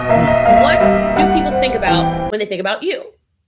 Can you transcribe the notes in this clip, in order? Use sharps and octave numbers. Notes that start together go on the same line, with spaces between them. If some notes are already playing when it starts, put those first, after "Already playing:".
Already playing: B2 D#5
A#3 E5
D#5
A#3 F5
E5
D#5
G3 E5
G3 F#5
C4
E3 G5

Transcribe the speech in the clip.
Mm. What do people think about when they think about you?